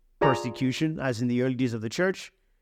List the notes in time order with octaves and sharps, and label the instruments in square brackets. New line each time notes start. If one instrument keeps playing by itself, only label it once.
[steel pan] F4 G#4 D5 G#5 A#5